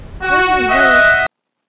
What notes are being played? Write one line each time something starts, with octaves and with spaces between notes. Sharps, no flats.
F#4
D#5 E5 F#5